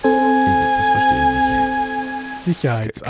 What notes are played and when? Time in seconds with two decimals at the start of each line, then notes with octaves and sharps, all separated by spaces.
0.04 C4 A4 C5 G#5